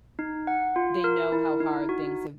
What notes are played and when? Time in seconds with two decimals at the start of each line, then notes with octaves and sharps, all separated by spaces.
0.19 D#4
0.47 F#5
0.76 F4
1.04 A#4
1.32 E4
1.60 D#4
1.89 F#4